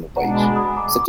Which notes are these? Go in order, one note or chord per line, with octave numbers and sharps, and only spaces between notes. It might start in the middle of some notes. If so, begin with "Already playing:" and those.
B2 G#3 D4 F#5 A#5
G#5 B5
B5 D#6
A#5 D6
D6